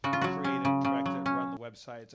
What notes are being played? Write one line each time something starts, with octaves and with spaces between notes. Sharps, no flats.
C#3 F#4
F4
F#3 F#4
C#4
C#3
C#3
F#3
C#4